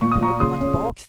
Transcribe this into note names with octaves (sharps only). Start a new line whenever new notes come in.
A#2 C#6
D#6
A#2 A#5 C#6
C#3 C6 D#6
C#4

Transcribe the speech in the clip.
du kommer att komma tillbaks